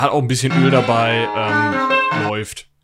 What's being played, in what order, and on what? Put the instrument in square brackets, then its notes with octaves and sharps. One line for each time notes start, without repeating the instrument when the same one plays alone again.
[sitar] E3
B3
G#2
D4
C4
C5
D3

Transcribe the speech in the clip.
hat auch ein bisschen Öl dabei. Ähm, läuft.